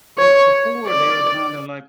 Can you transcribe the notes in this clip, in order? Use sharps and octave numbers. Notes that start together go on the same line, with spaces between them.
C#5
D5